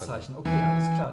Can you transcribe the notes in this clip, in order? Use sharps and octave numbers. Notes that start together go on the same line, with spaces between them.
E3 G#5